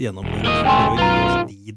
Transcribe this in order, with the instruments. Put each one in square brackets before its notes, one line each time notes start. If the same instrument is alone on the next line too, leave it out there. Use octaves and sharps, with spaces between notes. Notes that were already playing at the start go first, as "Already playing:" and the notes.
[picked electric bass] E1
[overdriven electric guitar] A#3 D#5
[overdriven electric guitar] C#2 A3 [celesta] G5 G#5 C6
[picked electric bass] B1 F#2 [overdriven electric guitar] F4 [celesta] B4 A#5